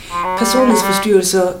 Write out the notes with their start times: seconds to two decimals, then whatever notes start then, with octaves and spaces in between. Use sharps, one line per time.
0.12 F3
0.24 F#3
0.38 G3
0.60 G#3
0.71 F#3
0.82 G3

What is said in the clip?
personlighedsforstyrrelser,